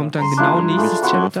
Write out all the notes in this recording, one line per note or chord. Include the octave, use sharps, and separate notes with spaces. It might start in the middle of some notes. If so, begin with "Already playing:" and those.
A#5 C6
D4 E4 F4
G#3 A3 D5
C4 E4 F#4 B5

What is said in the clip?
kommt dann Das genau nächstes Chapter.